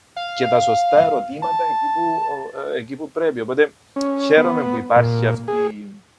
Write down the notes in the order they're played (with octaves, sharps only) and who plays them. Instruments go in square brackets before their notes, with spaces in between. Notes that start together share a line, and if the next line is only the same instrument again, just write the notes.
[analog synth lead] F5
A5
[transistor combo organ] C#4
B3
A#2
G#4